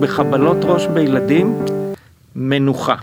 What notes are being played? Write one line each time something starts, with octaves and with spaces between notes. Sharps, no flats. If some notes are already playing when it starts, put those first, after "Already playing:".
Already playing: G3
D3
G3
D4
G3
G3
D3
G3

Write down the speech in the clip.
בחבלות ראש בילדים, מנוחה.